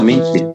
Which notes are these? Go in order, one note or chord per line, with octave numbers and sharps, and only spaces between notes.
E3